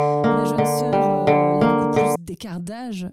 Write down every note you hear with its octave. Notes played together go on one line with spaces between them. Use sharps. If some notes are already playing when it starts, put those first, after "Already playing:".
Already playing: D3
A#3
D3
G3
D3
A#3
D3